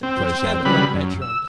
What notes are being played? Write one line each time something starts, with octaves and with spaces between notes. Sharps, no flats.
C4
C#3 F#3 G3 B4 B5
F#2
E6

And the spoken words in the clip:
which you Appreciate can it. do on Patreon.